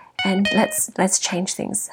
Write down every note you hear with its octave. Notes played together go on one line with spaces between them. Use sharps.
F#5
D#5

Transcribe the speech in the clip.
and let's let's change things.